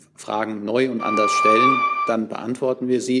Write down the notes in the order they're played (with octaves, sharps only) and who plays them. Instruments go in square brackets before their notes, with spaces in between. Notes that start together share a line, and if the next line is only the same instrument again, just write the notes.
[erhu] D6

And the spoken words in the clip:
Fragen neu und anders stellen, dann beantworten wir sie.